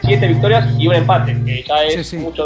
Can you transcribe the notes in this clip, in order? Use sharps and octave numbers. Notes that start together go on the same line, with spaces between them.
A#2 C#3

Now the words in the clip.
7 victorias y un empate, que ya es Sí, sí. mucho